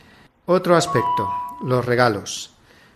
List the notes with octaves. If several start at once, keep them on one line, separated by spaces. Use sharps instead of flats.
F5
C#6
B5